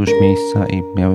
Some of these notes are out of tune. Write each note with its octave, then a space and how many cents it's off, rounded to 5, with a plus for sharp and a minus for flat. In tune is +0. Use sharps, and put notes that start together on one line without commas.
D4 -45 A#4 +5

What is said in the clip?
już miejsca i miały